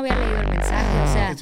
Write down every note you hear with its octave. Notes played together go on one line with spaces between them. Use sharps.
G1